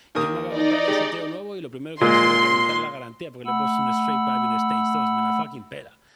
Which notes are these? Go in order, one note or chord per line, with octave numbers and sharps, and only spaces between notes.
D#2 A#4 D#6
D#4 D5 D#5
G#3 G4
A#2 G#3 C6
A3 F#5 B5 E6